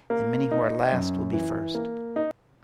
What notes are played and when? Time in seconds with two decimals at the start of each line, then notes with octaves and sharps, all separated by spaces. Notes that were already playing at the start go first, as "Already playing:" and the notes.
0.10 A#3
0.51 D#4
0.92 F#2
1.33 E3
1.75 A#3
2.16 D#4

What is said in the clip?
and many who are last will be first.